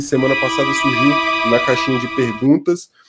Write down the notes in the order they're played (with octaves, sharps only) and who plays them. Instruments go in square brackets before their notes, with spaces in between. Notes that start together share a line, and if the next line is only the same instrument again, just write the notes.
[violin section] E4 B5 D6 D#6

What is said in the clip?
Semana passada surgiu na caixinha de perguntas